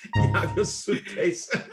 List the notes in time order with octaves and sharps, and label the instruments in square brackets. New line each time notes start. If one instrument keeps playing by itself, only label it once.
[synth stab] C#2 G#2 A#5